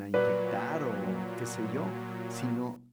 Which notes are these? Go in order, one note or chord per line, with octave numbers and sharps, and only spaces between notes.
A#2 F#3 B4 D5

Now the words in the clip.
a infectar o qué sé yo, sino